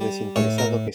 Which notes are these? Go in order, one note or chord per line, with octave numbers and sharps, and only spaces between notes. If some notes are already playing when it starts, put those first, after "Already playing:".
Already playing: G3
A2 C#5
A#4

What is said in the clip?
desinteresado que